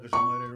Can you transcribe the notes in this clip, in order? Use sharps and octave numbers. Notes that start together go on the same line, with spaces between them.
C#6